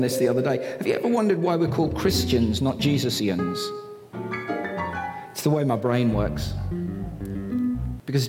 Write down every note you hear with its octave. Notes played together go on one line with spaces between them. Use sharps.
C5
B2 D3 G3
D#2 G#2
F2 B3
A2 C3 F3 A3
G#4
A#2 F#3 A3
D6 G#6 B6 C#7
A#3 D#4 G#4 D5 F5
G3 D5 A6
F2 A#5 C#6 B6
G5 G#5 F#6
A#1
D2
F#1
F#1
F3
G2
G#1
G2
G2
B3
B1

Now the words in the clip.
this the other day, have you ever wondered why we're called Christians, not Jesusians? It's the way my brain works. Because